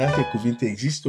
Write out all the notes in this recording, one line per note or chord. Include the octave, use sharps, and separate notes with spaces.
G5
D5
B4
G#5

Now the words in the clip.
alte cuvinte, există